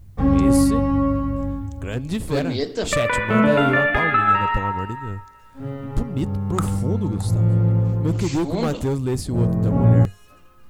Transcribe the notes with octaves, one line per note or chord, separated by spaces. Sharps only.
G#1 D2 G2 C#4
D5
B4
A3
D4
F5
D5
G#4
E6
A#5
C#3
G2
A1 F3
F1 A2
A#1 C#3 C#4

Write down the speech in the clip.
Esse. Grande fera. Bonito. Chat, manda aí uma palminha, né? Pelo amor de Deus. Bonito, profundo, Gustavo. Meu queria que o? Matheus lesse o outro da mulher.